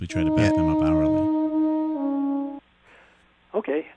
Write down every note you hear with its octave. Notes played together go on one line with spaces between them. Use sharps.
D#4
D#4
C#4